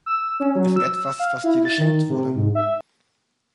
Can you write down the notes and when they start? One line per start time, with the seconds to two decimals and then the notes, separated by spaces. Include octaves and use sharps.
0.06 E6
0.40 C#4
0.55 F#3
0.76 E6
1.19 F5
1.44 E4
1.65 A6
1.78 D#3
2.09 C3
2.36 G#2
2.55 E5